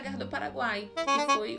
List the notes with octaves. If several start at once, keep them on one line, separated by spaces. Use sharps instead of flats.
E4
C#4
D4
C#4